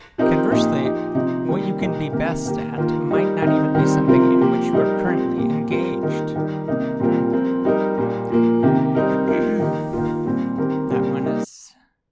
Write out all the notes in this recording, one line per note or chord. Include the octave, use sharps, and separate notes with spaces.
F3 C4 D#4 G4 A#4
A#2 F3 D#4 G4
F3 D#4 G4
C3 F3 D#4
D#3 G3 A#3
A#2 A#3 D#4 G4
C3 D#3 A#3 G4 A#4
D#3 A#3 G4 A#4
D#3 A#3 F4 A#4
G3 D#4 G4 A#4
D#3 C4 D#4
D#3 G3 C4
C3 F3 C4 F4 A#4
F3 A#3 G4 A#4
G3 D#4 G4 A#4
F3 C4 G4
A#2 A#3 G4
G3 C4 F4 A#4
D#3 A#3 D#4 G4 A#4
D#3 G3 D#4 G4 A#4
C3 D#3 A#3 D#4 A#4
A#2 G3 C4 F4 A#4
F3 C4 F4 A#4
G3 D#4 A#4
A#2 G3 A#3
A#2 F3 A#3
C3 D#3 A#3 G4
G3 C4 D#4 A#4
F3 D#4 G4 A#4
D#3 A#3 D#4 G4
D#3 A#3 F4
A#2 G3 C4 G4
D#3 C4 G4 A#4
A#2 G3 C4 G4 A#4
G3 A#3 D#4